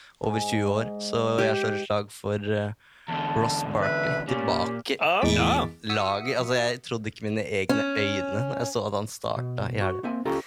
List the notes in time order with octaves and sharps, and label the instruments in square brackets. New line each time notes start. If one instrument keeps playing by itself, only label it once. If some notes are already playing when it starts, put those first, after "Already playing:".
[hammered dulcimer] G#2
[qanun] G4
[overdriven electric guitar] E2 D3 [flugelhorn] A5
[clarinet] B4 [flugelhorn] E5
[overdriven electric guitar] A#2 [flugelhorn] C#4 [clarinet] G4
[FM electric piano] E2 G#3 D6 A6 B6
F#4 E5 D#6 B6 C#7
[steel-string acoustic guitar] C#4
[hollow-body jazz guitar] B2
F#4
A#3 C4 E5 G#5
C#2 C#4 F4 G4 A4 A#5